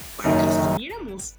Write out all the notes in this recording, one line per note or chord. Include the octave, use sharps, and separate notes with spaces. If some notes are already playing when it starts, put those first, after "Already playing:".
F#1 F#2 D#3 D#4
D#3